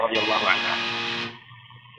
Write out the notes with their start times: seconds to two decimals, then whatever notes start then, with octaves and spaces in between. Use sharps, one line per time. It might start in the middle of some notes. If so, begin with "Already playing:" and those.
0.16 A#2 G#4